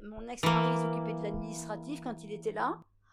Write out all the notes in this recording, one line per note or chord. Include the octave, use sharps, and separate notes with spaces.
E3 A#3